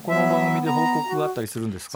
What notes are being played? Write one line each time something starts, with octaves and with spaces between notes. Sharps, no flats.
F#3 B3 E5
B3 A#5
F#4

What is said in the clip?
この番組で報告があったりするんですか？